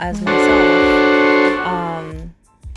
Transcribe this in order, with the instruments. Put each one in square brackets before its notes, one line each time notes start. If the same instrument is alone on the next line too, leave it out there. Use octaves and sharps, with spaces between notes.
[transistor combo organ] D4 F#4 A4 C5 C#5